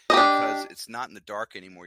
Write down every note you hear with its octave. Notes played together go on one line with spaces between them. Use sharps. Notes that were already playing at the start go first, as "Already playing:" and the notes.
D4 G4 D#5